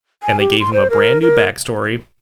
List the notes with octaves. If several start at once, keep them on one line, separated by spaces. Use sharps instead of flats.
G#5
G4
C6
C5
A#4
A#4